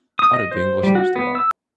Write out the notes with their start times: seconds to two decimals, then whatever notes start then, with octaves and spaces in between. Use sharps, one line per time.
0.19 D#6
0.34 D#5
0.51 C5
0.83 G3
0.95 F#4
1.16 B3
1.35 E6